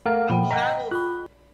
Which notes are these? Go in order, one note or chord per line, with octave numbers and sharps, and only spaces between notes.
A3 A#4 F5 F#5 F6
A#2 F3 F#5 G5 B5
D#5 F#5 G5 A#5
F4 B5 F#6